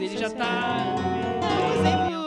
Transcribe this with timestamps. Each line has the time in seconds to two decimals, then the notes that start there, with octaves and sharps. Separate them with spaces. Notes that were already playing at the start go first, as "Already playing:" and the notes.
Already playing: D#4 A4
0.17 A3
0.43 F#3 F#4
0.61 F4
0.70 C3
0.78 F#4
0.97 F#2 F#4
1.22 A#3
1.42 F4
1.49 D#3 F#4
1.62 C5
1.67 A#4
1.76 F#2
1.85 F#5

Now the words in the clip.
ele já tá do movie é, é um exemplo